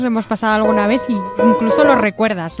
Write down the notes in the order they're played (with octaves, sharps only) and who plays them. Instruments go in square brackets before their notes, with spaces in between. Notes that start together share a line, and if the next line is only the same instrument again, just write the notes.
[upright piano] B4 D#5
B4 D#5
A#4 C#5
B4 D#5